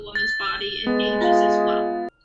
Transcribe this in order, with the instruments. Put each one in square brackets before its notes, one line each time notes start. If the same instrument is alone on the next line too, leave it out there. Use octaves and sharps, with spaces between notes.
[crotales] A6
[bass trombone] G#3 [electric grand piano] B3
[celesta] F4 F5